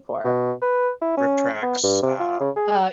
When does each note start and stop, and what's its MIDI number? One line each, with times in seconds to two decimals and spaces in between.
0.24 0.52 47
0.62 0.91 71
1.02 1.16 64
1.17 1.49 61
1.63 1.76 59
1.83 2.00 43
2.03 2.13 48
2.20 2.40 65
2.40 2.50 49
2.56 2.75 68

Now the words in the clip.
for? RiffTrax. Uh, Uh,